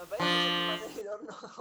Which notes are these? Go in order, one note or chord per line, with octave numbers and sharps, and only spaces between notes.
F3 D4